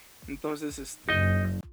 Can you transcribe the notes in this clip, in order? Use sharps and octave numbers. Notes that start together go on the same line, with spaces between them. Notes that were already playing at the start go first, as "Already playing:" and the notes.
F#1 D#4 D#5